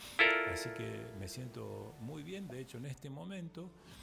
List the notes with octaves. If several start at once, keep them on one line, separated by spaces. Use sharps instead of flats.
E4 F4 A4 A#4 D5